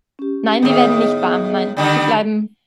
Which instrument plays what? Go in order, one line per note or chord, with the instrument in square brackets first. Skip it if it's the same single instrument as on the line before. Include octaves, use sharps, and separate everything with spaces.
[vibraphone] C#4 G4
[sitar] A2 D#3 [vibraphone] B3 G#4 D#5
[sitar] D3 D#3 G3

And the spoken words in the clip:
Nein, die werden nicht warm. Nein, die bleiben,